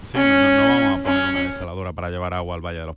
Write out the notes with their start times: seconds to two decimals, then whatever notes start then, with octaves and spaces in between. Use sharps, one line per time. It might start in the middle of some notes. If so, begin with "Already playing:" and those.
0.16 C#4
1.06 C#4